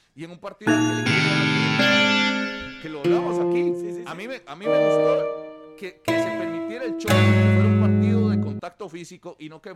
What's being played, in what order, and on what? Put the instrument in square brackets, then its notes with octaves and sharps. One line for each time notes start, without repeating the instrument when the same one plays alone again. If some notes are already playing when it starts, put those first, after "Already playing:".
[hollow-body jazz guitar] A#2 [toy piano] D#4 G#4 E5 [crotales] F#6 G#6 F7
[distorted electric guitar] A2 [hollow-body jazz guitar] C3 D#3 [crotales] F6 C#7 D7
[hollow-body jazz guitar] G#3 C4 C5 [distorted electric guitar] D4 [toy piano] D5 [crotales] F6 F#7
[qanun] F3
[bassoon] D#3 [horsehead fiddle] D5
[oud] E4
G#2 F#3